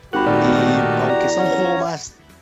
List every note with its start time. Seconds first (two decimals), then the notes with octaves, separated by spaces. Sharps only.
0.13 G#1 F#4 G4 A#4 F#5 B5
0.26 A#2 D#3 A3 D5
1.10 E2 D5 A#5
1.38 C#4 C#5 F#5